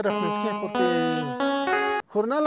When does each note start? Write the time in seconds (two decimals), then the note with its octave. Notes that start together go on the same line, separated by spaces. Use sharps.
0.10 G#3
0.75 B3
1.40 C#4
1.67 F#4
1.73 G#4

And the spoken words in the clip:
rajnoske porque jornal